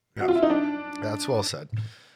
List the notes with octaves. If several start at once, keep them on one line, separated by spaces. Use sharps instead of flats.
F#4
F4
E4
D#4
D4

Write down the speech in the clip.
Yeah, for sure. That's well said.